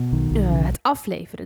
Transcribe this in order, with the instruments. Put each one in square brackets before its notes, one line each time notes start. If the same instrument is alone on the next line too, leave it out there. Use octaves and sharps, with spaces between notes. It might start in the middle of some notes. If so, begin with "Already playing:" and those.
Already playing: [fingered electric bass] B2
B1 D#3
B1
C#3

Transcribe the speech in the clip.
uh, het afleveren.